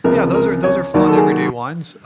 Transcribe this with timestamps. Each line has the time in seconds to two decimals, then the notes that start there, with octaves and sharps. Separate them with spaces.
0.04 C#2 C3 F3 A#4
0.34 A#4
0.64 C#5
0.94 D#2 D#3 F#3 D5
1.08 A4
1.16 G#4